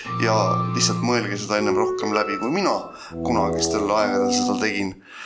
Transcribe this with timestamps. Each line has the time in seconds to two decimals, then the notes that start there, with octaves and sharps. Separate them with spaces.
0.06 A#2 F3 C4 D6
1.59 F#4
2.00 A4
2.13 E6
3.10 E2
4.00 B3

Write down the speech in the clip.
ja lihtsalt mõelge seda ennem rohkem läbi, kui mina kunagistel aegadel seda tegin